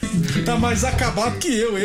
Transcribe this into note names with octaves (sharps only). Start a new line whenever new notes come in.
A3
C#3
E3
F#2
D2
D1
D3
G2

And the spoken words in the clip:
Tá mais acabado que eu, É.